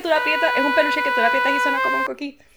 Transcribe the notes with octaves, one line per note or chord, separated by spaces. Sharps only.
B4
B4
C5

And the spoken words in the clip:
tú la aprietas, es un peluche que tú la aprietas y suena como un coquí.